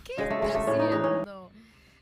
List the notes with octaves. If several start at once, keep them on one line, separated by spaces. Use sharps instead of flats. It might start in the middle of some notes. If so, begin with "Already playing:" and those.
C#3 G#3
A3
G#3 A3
A3
A2 C#4
D#4
E3 G#3 D#4
C#4